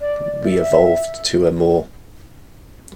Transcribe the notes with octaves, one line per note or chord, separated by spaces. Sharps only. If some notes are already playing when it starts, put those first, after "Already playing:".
D5
E5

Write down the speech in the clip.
we evolved to a more